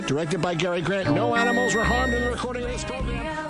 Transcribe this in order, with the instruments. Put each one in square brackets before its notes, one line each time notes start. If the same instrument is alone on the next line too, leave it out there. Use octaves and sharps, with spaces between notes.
[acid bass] A#2 [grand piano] D4
[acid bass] G3 [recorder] A#6
[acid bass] C2